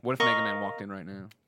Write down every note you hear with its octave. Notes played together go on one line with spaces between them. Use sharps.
A#4 D#5 F5 C#6